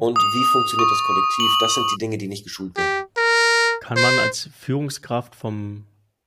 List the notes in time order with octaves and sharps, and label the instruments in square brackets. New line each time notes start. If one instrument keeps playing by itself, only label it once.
[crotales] D#6
C#6
F#7
[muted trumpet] G4
A#4
C5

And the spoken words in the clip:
Und wie funktioniert das Kollektiv? Das sind die Dinge, die nicht geschult werden. Kann man als Führungskraft vom